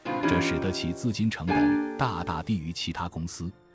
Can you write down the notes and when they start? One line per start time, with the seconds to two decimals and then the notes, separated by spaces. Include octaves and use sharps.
0.05 G#2 B2 D3 C4 F4
0.23 E3 B3 C#4 D#4 F4 G4
1.47 A#3 D4 G4 A4 D#5 G#5